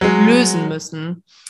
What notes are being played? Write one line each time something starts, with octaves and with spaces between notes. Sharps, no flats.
F#3 G#3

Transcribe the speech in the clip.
lösen müssen.